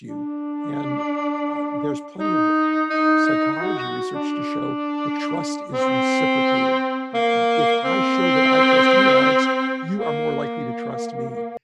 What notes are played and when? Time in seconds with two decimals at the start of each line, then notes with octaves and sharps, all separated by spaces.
0.07 D4
2.19 D#4
2.90 D#4
3.26 D#4
3.52 D#4
3.61 F#4
3.79 F#4
4.14 D4
5.72 C4
7.14 A#3
7.84 C4
9.96 A#3